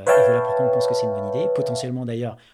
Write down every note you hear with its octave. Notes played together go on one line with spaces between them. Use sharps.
B4 C#5 E5 F5 G5 A5